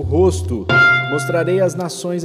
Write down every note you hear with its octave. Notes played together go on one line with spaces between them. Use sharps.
F2
C3 F5